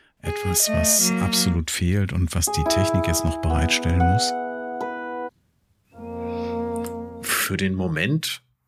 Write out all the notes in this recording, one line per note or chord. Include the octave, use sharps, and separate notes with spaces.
G#4
A3 D#5
F#3 A#3
G#4
E4
B3
F#5
B4
F2 A#3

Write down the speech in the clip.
Etwas, was absolut fehlt und was die Technik jetzt noch bereitstellen muss? Für den Moment